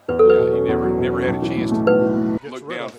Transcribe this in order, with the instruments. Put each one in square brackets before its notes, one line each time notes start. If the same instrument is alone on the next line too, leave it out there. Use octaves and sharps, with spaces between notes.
[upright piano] E2 [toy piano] B4
[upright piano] F#3 [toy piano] A4
[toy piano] B4
[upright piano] B2
C#4
E2
F#3
B2
C#4
B1
E3
A2
A3
[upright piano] B1 [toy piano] B4
[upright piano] E3
A2